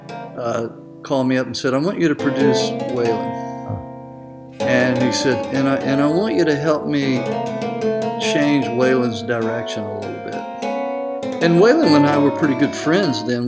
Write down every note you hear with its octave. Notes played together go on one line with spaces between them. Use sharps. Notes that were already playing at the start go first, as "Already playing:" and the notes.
Already playing: E2 C#3 E3 G3
A#3 C4
E2 C3 E3 A#3 C4
A3 B3
A#3
C#4
C4
B3
A#3 C4
F#2 D#3 G3 B3 C#4
C4 D4
C#4
C4 D4
D4
C#4
C4
B3 C#4
A3 B3
D2 C3 E3 G3 A#3 C4
B3 C#4
A3
A#3
A3 B3
A#3
A3
A#3
A3
A#3
A#3
A#3
A#2 F#3 A3 B3
A#3 C4
A#3 C4
B3 C#4
C4
B3
A#3 C4
G#2 D#3 F#3 C4 D4
E4
C#4 D#4
F4
D4 E4
F4
E4 F#4
D#4 F4
D#4 F4